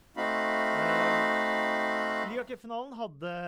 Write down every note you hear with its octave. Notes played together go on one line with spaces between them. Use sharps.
A3 C4 D#4 F#4 F5 B5